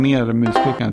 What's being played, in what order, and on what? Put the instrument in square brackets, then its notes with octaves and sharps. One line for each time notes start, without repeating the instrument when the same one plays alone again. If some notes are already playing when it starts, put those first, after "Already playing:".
Already playing: [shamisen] B3 D4
F4
C4 E4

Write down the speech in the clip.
ner muspekaren